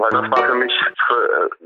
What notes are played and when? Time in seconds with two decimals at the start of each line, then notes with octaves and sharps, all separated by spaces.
0.11 A2
0.36 F#4 A#4 D5